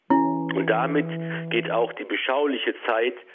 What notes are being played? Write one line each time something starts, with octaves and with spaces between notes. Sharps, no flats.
E3 C#4 E4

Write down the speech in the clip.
Und damit geht auch die beschauliche Zeit